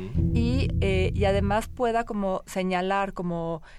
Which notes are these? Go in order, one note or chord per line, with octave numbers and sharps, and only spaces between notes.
E1 A#1 F2 E3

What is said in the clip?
y, eh, y además pueda como señalar, como